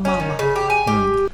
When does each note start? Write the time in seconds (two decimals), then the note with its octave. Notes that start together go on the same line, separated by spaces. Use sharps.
0.05 C#4
0.20 D#3
0.39 C#3
0.56 G4
0.70 G#5
0.87 G4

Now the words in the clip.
máma. Hmm.